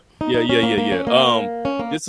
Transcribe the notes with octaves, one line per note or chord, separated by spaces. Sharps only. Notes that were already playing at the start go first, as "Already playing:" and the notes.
D#4
D#4
C#4
A#3
A#3
C#4
A#3
C#4
A#3